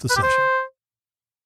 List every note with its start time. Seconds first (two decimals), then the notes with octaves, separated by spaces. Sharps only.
0.10 B4
0.16 G4
0.23 C5